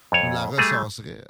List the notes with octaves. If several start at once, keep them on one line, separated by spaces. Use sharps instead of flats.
F2 C#5
G3 A3 G#4